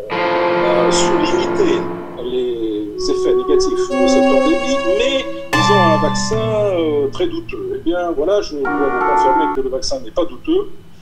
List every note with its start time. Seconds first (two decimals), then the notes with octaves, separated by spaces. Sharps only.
0.12 A2 F3
2.92 F#4
3.90 C4 C#5
4.54 E4
5.53 B2 G3 C5 D5 A5
6.32 A#2
8.65 D4 F#4 A#4
9.01 A4